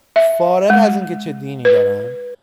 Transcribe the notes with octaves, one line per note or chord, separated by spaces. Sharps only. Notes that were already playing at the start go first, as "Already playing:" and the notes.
E5
G#3
B4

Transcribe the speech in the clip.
فارغ از اینکه چه دینی دارن